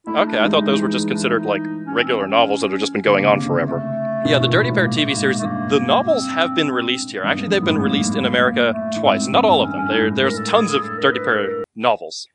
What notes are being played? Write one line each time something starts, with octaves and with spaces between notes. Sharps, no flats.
A3 E4
D#4
D4
G#3 D#4
G3
G#3
E3
D4
D#4
C#4
C4
C#4
D3 A#3
C#3
C3
C#3
A3
B2
A#2
A2
G#2
A#3
A3
A#3
G#2
A3
G2 A#3
C4
G2 B3
G2
F#2
G2
A2
G#2
B3
G2 A#3
A#3
A#3
A3
A2
G#2 C4
G2
G2 C#4
G2 C#4
G#2 D#4
A2
A#4
A4
G#4
G#4
A4
A#4
B4
A4
A#4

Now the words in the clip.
Okay, I thought those were just considered like regular novels that have just been going on forever. Yeah, the Dirty Pair TV series, the novels have been released here. Actually, they've been released in America twice. Not all of them. There, there's tons of Dirty Pair novels.